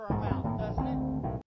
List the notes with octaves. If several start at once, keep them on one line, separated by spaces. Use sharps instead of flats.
A#1 G#2 B2 D#3
F#2 C4
A2 D#3 A#3
A#1 D3
G#1 D2 C4
B1 A2 D#3